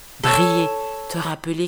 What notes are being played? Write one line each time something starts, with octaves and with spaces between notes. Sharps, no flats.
A4 C#5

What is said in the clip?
briller, te rappeler